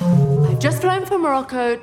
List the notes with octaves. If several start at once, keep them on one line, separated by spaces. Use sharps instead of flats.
F3
C#3
C#3
D3
B2